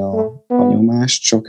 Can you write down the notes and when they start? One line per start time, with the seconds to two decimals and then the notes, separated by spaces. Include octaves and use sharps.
0.13 A3
0.51 B3